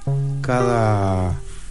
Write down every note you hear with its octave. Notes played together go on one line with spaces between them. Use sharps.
C#3
G4